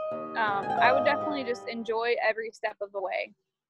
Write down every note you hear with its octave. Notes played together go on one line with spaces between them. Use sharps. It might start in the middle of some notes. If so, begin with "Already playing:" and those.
Already playing: D#5
D#2
D3
G#3
G#5
G5
F5
G#2 D#5
G3